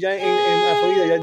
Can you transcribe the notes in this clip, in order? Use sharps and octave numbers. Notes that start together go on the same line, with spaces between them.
G#4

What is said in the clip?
ya en, en la Florida ya,